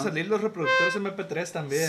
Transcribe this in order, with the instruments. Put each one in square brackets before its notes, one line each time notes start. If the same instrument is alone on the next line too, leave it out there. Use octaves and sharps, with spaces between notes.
[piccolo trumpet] C5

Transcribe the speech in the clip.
a salir los reproductores MP3 también.